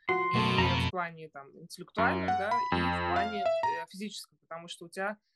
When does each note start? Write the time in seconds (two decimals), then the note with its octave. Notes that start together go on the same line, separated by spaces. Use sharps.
0.09 F3 F#4 C6
0.35 F#1 B2 A3 A4
0.58 F2 A#5 B5
1.98 F#2
2.28 F#5
2.51 B5
2.72 F2
3.16 F5
3.46 E5
3.63 A#5